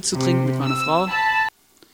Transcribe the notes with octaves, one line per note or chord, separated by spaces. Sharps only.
C3
E6
A5 B5